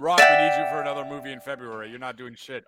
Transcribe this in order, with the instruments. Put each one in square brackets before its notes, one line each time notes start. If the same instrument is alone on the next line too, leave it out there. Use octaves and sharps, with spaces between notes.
[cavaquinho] D5 E5 F#5 G5